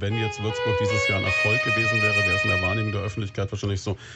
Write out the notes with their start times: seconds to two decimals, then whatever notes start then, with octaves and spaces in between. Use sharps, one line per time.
0.11 G#4
0.49 B4
0.88 C#5
1.25 D#5